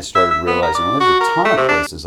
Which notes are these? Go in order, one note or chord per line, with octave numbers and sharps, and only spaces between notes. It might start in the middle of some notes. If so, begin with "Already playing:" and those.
E5
E5
B3
A#4
D5
F#4
A#4
A3
C3
D4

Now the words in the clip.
started realizing, well, there's a ton of places